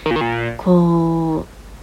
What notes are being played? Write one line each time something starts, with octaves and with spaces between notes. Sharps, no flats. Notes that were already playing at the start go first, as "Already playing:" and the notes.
D#3
A#2
D#3
A#2